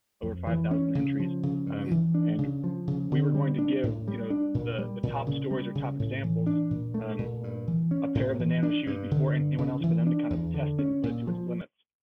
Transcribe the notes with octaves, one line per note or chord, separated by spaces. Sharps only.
F2
E3
C#4
C#3
F3
C#3
G2
E3
D4
C#3
F3
C#3
D3
G3
D4
A2
G3
D4
A#2
G3
A#2
C#3
G3
C#3
A2
E3
D4
A#2
A3
A#2
G2
E3
C#4
A2
E3
D4
G2
D3
G2
C#3
E3
D4
E2
D3
C#4
A#2
F3